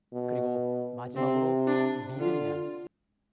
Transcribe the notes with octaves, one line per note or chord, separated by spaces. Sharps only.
B2
C3 C4
D4
D3 F4